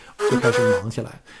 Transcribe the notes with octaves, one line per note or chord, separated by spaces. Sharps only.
G#4
B3
A#4
B4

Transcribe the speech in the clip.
就开始忙起来。